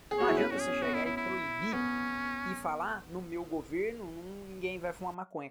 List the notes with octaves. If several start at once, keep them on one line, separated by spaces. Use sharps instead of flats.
G#4
F#4 C#5
E4
C#4 B4
C#4 F#4
G#4
C#4
B3 F#4
E4
E4
E4
B3 C#4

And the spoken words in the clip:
Não adianta você chegar e proibir e falar no meu governo não, ninguém vai fumar maconha.